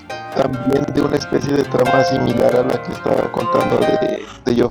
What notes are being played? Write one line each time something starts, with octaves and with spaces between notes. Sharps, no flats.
A#2 D#5 G5
A#2
G3
A#2
F3
F3
F3
C3
D#3 C5 F5
D#3
G3
D#3
A#2
F3
A#2
F3
A#2 G5
A#2 D#5 G5